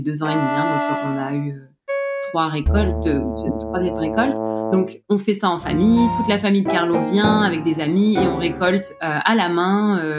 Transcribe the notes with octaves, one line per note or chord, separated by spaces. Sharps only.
D4 E5
C#5
D#2 A2
C#2 G2 F3
A#5
E4 G4 E5 G#5
A#3 D#4 C5 G5 G#5
A1 F3 A#3 D5 G#5 A#5
D2 C#3 C4 E4 G4 F#5
C#5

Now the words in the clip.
deux ans et demi. Hein, donc on a eu trois récoltes, troisième récolte. Donc on fait ça en famille. Toute la famille de Carlo vient avec des amis et on récolte à la main